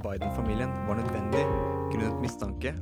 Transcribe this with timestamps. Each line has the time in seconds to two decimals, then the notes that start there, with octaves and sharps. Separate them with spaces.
0.22 C2 C4 F5
1.01 B2
1.32 C#3 G4 A#4 C#5